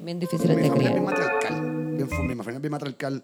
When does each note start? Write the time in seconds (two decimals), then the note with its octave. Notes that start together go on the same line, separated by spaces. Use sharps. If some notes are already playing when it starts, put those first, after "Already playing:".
0.24 C5
0.40 A3 A#3 C#4 F4 C5
0.83 C4 D4 G#4
1.12 A4 C#5 F5 F#5 A5 D#6
1.50 D#3 B3
2.11 E2 D4 C6 D#6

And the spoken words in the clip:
Bien difícil mi de familia es criar. bien matriarcal. Bien, full, mi familia es bien matriarcal.